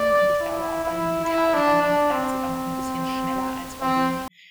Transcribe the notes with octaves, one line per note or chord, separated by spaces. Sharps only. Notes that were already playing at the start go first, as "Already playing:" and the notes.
Already playing: D5
E4
E4
E4
D4
D4
C4
C4